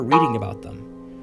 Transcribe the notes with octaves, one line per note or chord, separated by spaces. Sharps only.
A#4 G#5 B5 C#6 D#6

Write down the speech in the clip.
reading about them.